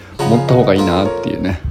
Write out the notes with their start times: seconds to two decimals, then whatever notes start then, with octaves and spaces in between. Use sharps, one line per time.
0.19 C#3 F3 B3 D#4 F#5 A#5
0.33 F5 G#5
0.48 D#5 F#5
0.62 B4 D#5
0.76 F2 F3 A#3 F4
1.05 A#4 C#5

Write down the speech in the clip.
持った方がいいなっていうね。